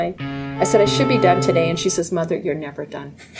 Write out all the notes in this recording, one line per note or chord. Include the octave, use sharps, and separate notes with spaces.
C#3
A4
C3